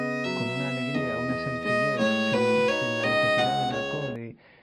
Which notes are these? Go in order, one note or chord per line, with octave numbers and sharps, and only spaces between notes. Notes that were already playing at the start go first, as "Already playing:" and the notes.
Already playing: C#3 B3 D#5
F#3 E5
B3
E2 D#5
E2
G#3 D#5
A2 C#5
F#4 B4
D#4 C#5
C#2 D#5
C#2 F#5
G#3 C#5